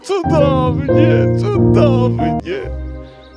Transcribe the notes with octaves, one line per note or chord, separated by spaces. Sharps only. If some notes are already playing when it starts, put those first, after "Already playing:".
F1 D#2 D#3 G5
C5
A#1 A#2 F3 A#3 D#4 C5
A#1 A#2 F3 A#3 D#4
D#3 A#3 D#4 F5